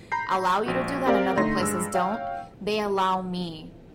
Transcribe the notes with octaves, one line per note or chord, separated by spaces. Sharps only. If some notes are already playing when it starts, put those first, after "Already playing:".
A#5 B5 G6 C7
A#1 F#4
C4 G4 A#4 D5 F5 G5
D3 A3 D#4 C6 A#6
G2 G#3 E6
C#5 F5 G5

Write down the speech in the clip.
allow you to do that, and other places don't. They allow me